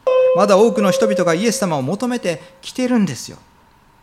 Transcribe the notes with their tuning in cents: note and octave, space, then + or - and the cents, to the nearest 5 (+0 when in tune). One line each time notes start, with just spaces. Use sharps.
C5 -30
C5 +40